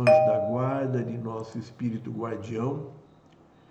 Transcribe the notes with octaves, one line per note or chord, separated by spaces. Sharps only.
D#5 G5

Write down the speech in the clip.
anjo da guarda, de nosso espírito guardião.